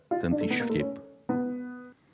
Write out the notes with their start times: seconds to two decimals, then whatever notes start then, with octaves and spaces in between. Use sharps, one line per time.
0.11 F4
0.31 D4
0.41 A3
0.50 B3
0.60 A#3
0.69 A3
0.79 C#4
1.29 B3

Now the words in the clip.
ten týž vtip?